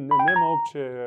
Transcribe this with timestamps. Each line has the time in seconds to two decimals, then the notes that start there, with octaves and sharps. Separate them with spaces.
0.11 B5
0.20 G5
0.28 G#6
0.36 A#5